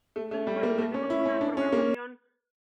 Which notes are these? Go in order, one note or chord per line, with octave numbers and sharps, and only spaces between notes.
A3
A3
G3
A#3
A3
C#4
E4
C#4
D4
C#4
A#3